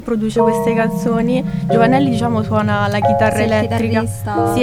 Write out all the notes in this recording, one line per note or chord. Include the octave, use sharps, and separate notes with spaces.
C#3
F3 G#3 A#4 E5 A#5 C#6
E3 G3
F3 G#3
E3 G3
E3 G3
C#3 F3
E3 G3 G4 C#5 F5
A#2
G#2
G2
G#2
A#2
G2 C#5 F5 G#5
G2
G#2
A#2 E4 A#4 F5